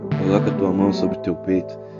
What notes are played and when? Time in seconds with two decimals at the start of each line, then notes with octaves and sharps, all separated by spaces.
0.02 G3
0.11 D3 A3
0.28 B3
0.34 A3
0.57 G3
0.80 F#3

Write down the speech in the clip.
coloca a tua mão sobre o teu peito